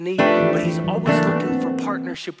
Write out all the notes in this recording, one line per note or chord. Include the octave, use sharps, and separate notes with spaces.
F3 A3 D4 G4 B4
E3
E3
F#3
E3 A3 A#3 D4
B3
C4